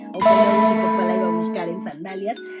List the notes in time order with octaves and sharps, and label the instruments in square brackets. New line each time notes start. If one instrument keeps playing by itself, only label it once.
[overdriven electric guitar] A3 A#3 [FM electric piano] E5 B5